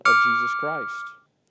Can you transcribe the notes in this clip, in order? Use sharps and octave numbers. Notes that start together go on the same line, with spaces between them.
D6 F6 C#7